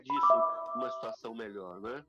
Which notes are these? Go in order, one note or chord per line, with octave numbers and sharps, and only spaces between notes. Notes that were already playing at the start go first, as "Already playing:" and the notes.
B5
E6
D6
E5